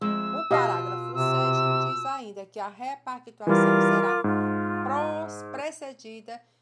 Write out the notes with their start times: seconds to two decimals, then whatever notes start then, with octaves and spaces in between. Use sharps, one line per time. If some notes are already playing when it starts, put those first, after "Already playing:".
0.01 F2 G#3 E5 E6
0.51 B2 F4 G4 D#5 F5
1.14 C3 E6
3.47 E3 G3 F4 A#4 D6
4.24 G#2 F4